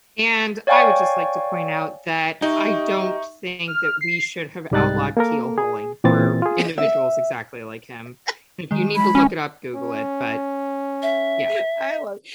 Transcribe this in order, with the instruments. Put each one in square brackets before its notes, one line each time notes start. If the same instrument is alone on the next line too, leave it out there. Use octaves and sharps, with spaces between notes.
[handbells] C#5 D5 F5 G5 G#5 C#6
[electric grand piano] D#4 [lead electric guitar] G4 D#5 [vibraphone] E5 C#6
[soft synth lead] F6
C7
[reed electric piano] C2 G#2 G3 D#4 F#6 A6
A#3 A4 A#4
G#4
A#2 E3 C4 A6
F4 G#4
[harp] E5
[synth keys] D#3 G#3
[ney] B5
[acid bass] C#4
[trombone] C#4
[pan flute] E5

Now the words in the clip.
And I would just like to point out that I don't think that we should have outlawed keelhauling for individuals exactly like him. If you need to look it up, Google it. But yeah. I love